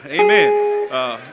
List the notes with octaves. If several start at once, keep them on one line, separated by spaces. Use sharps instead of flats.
G#4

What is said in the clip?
Amen. Uh,